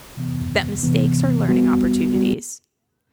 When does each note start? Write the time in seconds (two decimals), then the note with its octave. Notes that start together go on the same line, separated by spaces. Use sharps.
0.17 C3 E3 B3
0.83 C3 E3 B3
1.49 G3 B3 F#4
2.14 G3 B3 F#4